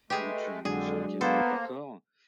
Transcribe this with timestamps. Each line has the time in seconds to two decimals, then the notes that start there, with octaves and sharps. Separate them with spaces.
0.10 G#3 A3 G4 G#4 B4
0.65 F2 D3 F#3 G#3 D4 G#4
1.21 A#3 B3 A4 C5